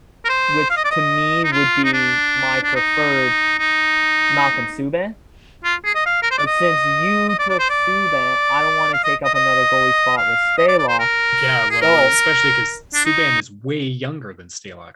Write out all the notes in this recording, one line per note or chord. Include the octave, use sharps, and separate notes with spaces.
A#4
C5
F5
D#5
D5
D#5
D#4
F4
D#4
D4
D4
D#4
D#4
F4
G#4
D#5
F5
A#4
C5
D5
D#5
D#5
D5
D5
C5
D5
F5
D#5
D#5
D#5
F5
D#5
D5
D5
C5
A#4
G#4
A#4
D4
D#4